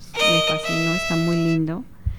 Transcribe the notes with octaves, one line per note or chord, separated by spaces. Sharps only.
A#4 D#5
E5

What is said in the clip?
me fascinó, está muy lindo,